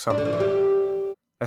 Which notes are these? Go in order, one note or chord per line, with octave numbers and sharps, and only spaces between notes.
D4
D3
F3
E3
G4